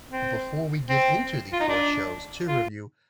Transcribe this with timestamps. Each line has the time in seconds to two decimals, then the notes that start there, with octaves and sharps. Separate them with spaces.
0.11 C4
0.89 C4
1.53 F4
1.61 D#4
1.69 D4
2.47 F4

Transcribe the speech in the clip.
but before we get into the four shows to review,